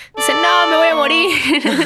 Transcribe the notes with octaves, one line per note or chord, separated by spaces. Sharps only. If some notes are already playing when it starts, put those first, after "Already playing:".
A4 D5
A#3 C#6